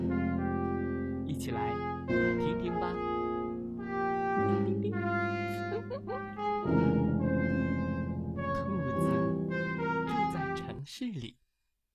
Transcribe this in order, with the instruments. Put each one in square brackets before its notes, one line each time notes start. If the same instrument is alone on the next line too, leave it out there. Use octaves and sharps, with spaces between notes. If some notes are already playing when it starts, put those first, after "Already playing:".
Already playing: [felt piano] F1 F2 C3 F3 G#3
[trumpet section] F4
G4
G#4
[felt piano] A#1 A#2 F3 [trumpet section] C5
[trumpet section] A#4
G#4
G4
[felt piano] G#2 G3 C#4 E4
[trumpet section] F4
G4
G#4
[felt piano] F1 F2 C#3 E3 G#3 [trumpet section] A#4
[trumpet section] C5
C#5
C#5
[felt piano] F2 E3 G3
[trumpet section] C5
A#4
G#4
G4